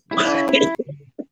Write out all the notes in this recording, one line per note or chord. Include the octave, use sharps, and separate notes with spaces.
E4
E4